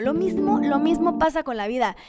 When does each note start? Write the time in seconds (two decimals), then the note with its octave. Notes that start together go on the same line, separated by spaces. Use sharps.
0.05 A3
0.16 F#3
0.26 E4
0.37 D4
0.48 A#3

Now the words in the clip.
Lo mismo, lo mismo pasa con la vida.